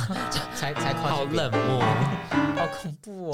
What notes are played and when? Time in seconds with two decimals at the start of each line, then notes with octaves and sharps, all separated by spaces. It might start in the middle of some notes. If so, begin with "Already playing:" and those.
0.15 B1 E6
0.76 A#2 E3
1.52 A3 D4 G4 C5
1.80 A#1 E2 G3 B5 C#6
2.31 D2 G#2 C#3 D4 B5
2.57 C#5 G5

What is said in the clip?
这样 才才好冷漠。好恐怖哦！